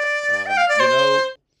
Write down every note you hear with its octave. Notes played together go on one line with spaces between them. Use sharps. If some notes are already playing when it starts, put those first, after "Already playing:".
Already playing: D5
G5
F5
D5
C5